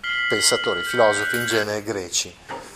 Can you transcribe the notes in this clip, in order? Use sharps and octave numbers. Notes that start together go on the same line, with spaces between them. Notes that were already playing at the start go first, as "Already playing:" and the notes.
F6 B6 C7 F#7 G7
F#7
G6 C#7
F#6 F7 F#7
F#6 G#6